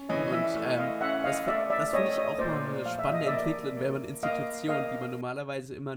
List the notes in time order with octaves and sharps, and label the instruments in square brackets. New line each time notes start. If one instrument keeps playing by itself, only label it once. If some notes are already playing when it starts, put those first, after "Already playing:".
Already playing: [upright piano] C#4
[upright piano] E3 [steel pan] C#5 D#5
[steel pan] D5 E5
[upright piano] A3
[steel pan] D#5 F5
[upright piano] C#4 [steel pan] E5 F#5
[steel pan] D#5 F5
[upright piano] A3 [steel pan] D5 E5
[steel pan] D5 E5
[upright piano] A3 [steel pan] C#5 D#5
[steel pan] C#5 D#5
[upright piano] A#2 [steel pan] C5 D5
[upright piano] F3 [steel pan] F5
[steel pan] E5
D#5
[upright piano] A#3 [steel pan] D5 E5
[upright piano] A#3
[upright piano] A#3 [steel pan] D#5 F5
[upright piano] A#3 [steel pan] D#5 F5